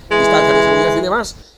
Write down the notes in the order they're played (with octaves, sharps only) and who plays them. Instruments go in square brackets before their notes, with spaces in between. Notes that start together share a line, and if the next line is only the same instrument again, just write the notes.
[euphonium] E3 [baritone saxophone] G#3